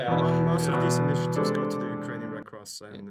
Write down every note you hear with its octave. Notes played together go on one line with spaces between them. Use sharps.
E2 B2 B3 E4
E2 B2 B3 E4
C3 G#3 D4 A4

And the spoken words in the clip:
out. Mo- most Yeah. of these initiatives go to the Ukrainian Red Cross and.